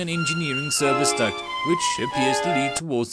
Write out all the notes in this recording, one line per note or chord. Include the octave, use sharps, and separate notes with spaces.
F6
D4 F4 G#4 E6
D6
C6
B5
D4 G#4 G#5
F5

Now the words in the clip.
an engineering service duct which appears to lead towards